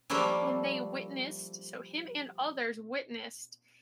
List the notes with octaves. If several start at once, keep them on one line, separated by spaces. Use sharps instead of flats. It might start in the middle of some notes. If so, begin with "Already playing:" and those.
F3 G3 A3 A#3 D4 E4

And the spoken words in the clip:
and they witnessed. So him and others witnessed